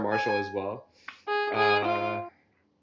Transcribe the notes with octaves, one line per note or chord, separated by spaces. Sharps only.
G#5
G#4
G#4
F4